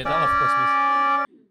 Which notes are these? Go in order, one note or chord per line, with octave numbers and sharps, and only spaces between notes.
C#4 D5